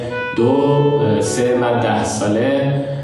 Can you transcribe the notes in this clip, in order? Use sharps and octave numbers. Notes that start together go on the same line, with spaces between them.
B4
A4
F#4
D4
C#4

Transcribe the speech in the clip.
دو سه و ده ساله